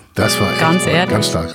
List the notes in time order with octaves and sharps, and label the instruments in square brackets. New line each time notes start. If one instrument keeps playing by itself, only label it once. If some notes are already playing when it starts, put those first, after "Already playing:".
[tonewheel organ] B2 F#3 G#3 [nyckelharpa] G#4 D5
[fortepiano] E3 B3